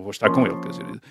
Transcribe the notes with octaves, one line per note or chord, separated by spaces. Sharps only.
F3 A#3 C#4 C6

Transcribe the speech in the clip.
vou estar com ele, quer dizer,